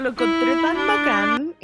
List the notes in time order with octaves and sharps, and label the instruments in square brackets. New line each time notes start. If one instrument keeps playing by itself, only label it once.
[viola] E4
D4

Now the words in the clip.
lo encontré tan bacán